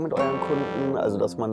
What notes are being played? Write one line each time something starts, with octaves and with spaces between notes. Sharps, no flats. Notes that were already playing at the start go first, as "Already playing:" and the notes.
F2 G3 C4 A4 C#5